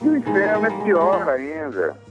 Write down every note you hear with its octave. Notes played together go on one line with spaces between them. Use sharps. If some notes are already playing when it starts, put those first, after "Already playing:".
Already playing: A#2 G3 A#3
G#2 E3 G3 G#3
A#3
G#3
G3 A#3
G#3
G3
G#3
F3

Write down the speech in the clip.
E o inferno é pior ainda.